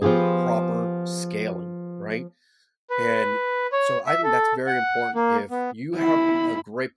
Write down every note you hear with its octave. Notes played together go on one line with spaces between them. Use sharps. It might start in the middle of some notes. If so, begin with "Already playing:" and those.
F3 B3 F4 G4 G#4
B4
C#5
E5
A4
F#5
A#3
B3
E4 B5